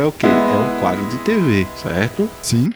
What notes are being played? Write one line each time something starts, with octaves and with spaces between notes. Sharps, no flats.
G#3 B3 E4